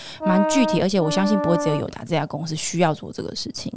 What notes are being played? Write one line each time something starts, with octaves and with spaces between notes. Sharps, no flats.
D#4
D4